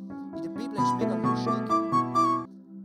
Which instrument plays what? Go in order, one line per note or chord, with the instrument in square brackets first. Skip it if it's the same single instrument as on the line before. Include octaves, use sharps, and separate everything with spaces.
[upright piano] C#4
E4
C#4
[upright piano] B2 [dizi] B5
[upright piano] A3
[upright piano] B2 [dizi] C#6
[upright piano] A3 [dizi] D6
[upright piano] E4 [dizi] D6
[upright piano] B2 [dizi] C#6
[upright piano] E4 [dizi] D6
[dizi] C#6